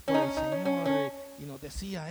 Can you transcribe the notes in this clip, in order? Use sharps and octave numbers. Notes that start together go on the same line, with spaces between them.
C#4
D#4
C#4
D#4
C#4
C#4
C#4